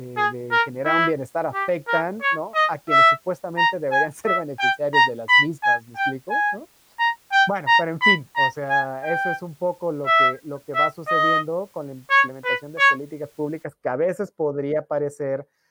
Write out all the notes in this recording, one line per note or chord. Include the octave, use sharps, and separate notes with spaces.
G#4
A#4
E4
G4
A#4
C#5
D#5
E5
A#5
G#5
E5
G5
A#5
B5
G#5
G5
G#5
A#5
G5
A#5
B5
A#5
G#5
G5
E5
E5
D#5
C#5
B4
C#5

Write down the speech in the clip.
generar un bienestar, afectan, ¿no? A quienes supuestamente deberían ser beneficiarios de las mismas, ¿me explico? ¿no? Bueno, pero en fin, o sea, eso es un poco lo que, lo que va sucediendo con la implementación de políticas públicas que a veces podría parecer,